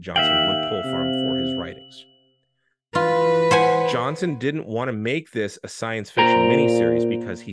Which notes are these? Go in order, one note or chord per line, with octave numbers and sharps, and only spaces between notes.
D#2 E5 F5 G5 F#7
C3
E3 F4 B4
C5 F#5 G#5
A#2 C5 G5 A#5